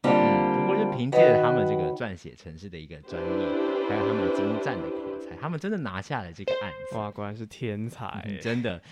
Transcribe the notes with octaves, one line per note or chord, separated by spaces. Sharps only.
D3 G3 A#3 C4 F4
D#3 F#4 B4 C#5
C#4 D4 E4 G4 B4 C5
C5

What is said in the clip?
嗯，不过就凭借着他们这个撰写城市的一个专业，还有他们精湛的口才，他们真的拿下了这个案子。哇，果然是天才，嗯，真的。